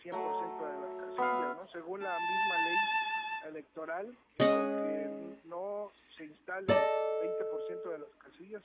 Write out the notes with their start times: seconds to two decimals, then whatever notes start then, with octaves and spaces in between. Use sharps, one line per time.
0.12 F#3 A3
1.18 B3 E5 F5
2.06 A5
4.40 G#3 C#4 D#5 F#5
6.68 A4 D5 D#5 A5